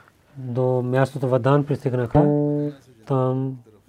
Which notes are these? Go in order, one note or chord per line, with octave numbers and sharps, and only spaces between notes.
D3